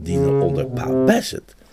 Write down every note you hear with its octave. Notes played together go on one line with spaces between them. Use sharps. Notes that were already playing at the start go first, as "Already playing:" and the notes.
C#3
C#3
C3
B2
C3